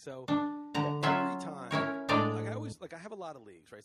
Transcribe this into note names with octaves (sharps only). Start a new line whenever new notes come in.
D4
D3 A#5
F#3 C#4 F4 E5
C#4 E4 A#4 C#5
A2 G#3 D4 D5 D#5 A#5